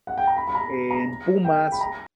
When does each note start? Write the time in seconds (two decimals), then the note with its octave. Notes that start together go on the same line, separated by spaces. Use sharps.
0.07 F#5
0.18 G5
0.27 A#5
0.36 B5
0.47 B5
0.55 A#5
0.91 A#5
1.45 G5
1.72 B5
1.81 A#5